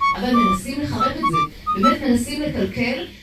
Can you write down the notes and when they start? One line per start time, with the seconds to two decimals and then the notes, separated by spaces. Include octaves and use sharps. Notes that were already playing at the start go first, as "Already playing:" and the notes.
0.01 C#6
0.34 D6
1.00 E6
1.23 C#6
1.33 D6
1.67 D#6
1.83 E6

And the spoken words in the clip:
אבל מנסים לחרב את זה. באמת מנסים לקלקל,